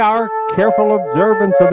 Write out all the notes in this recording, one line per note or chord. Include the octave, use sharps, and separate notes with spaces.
A4
C#5 F5
A4
C#5 F5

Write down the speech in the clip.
our careful observance of